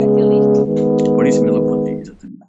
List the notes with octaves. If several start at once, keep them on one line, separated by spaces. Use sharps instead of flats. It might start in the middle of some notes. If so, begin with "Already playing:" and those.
Already playing: C#3 G#3 B3
D#3 G#3 B3